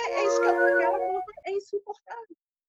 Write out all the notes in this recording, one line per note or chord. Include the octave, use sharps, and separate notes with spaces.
F4 A#4 C#5 B5
C#6
D#6
D#6
F6
F#6
G#6
F#6
A#5
G#5
F#5